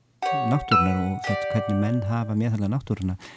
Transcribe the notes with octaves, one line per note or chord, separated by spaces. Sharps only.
G4 C#5 F#5
B4 E6
G4 D5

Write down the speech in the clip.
náttúrunar og hvernig menn hafa meðhaldið náttúruna